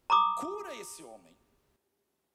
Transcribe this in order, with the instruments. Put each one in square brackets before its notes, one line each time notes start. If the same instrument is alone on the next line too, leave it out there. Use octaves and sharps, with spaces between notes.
[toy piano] A#5 B5 D6 D#6